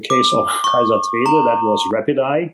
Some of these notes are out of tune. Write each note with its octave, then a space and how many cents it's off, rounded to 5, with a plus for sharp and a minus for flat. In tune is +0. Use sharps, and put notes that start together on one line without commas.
D6 +20
C#6 -25
A#5 -25